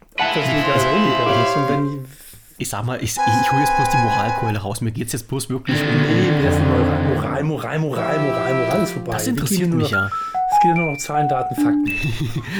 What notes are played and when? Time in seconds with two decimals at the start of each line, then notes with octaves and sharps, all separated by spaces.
0.19 G#3 A3 E4 B4 F5 F#5 A5
0.62 C5
1.26 G4 C#5 F5
3.17 C4 B4 G#5
5.69 D3 D#3 C4
6.42 F2
7.96 F3 E4 G4 E6
9.93 F6
10.12 E6
10.35 F#5
10.52 G#5
10.76 D7
11.14 F#5
11.58 D4
11.88 E7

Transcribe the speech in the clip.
ob das legal oder illegal ist. Und wenn, ich sag mal, ich, ich hole jetzt bloß die Moralkeule raus. Mir geht es jetzt bloß wirklich um. Nee, um das ist Moral, Moral, Moral, Moral, Moral, Moral ist vorbei. Das interessiert mich noch, ja. Es geht ja nur noch Zahlen, Daten, Fakten.